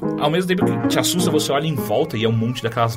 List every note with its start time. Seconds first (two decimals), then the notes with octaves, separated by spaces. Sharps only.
0.02 D#3 G#3 B4
0.61 A#2 G#3 C#4
0.84 C#4
0.90 D#4
1.19 A#2 G#3
1.78 G#3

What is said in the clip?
ao mesmo tempo que te assusta, você olha em volta e é um monte daquelas